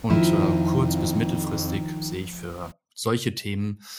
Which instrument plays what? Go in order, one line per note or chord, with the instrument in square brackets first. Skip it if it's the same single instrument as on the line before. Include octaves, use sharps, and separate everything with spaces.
[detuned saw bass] F2 [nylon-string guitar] D#3 E4 [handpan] F3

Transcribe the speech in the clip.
Und äh, kurz- bis mittelfristig sehe ich für solche Themen